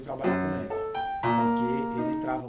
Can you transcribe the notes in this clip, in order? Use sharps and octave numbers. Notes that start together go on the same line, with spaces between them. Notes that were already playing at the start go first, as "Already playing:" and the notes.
F#2
A4
G5
A#2
A#3
D#4